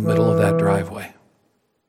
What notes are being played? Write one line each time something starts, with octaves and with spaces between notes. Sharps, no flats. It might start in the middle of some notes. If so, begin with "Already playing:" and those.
E3